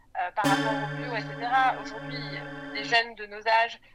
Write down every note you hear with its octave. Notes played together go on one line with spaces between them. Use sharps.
D3 C#4 G6 A6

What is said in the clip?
euh, par rapport au bio, etc. Aujourd'hui, des jeunes de nos âges,